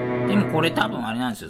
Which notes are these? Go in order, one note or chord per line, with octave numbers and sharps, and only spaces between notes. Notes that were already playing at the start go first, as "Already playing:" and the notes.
Already playing: F#2 B2 D3 A3 E4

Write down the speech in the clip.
でもこれ多分あれなんですよ。